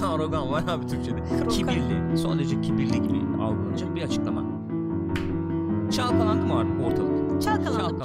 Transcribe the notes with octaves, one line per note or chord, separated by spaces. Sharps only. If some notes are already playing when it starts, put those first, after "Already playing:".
Already playing: F#2 C#3
E3
F#2
B2
B2
E2
E2
B2 E4
B2
E2
E2
E3
E3
A2
A2
F#2 D4
C#3
E3
F#2
E3 E4
E3
A2 D4
A2
E3
E3
F#2
F#2
E3
E3
G#2
G#2
F#2 E4
C#3
E3
F#2
E4
D3 F#4
D4
D3 E4
F#2 D4
E4
F#2 D4
E3 A4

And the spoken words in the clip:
arogan var abi Türkçe'de. Krokan kibirli. gibi. Son derece kibirli gibi algılanacak Hı hı. bir açıklama. Çalkalandı mı ortalık? Çalkalandı mı